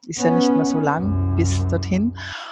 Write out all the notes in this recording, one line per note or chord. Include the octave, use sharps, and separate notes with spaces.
B3 C#4
C2 F#2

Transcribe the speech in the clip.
Ist ja nicht mehr so lang bis dorthin.